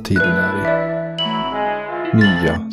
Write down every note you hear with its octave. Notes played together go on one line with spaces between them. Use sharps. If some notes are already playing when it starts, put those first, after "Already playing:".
D4 E4 B4 F#6
D5 E5
E3 F#3 E4 F#7
G#3
E3 F4
D2 A6 F#7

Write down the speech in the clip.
tiden är i. Nya